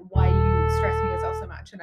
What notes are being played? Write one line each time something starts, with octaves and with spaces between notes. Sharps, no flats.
D#1 A4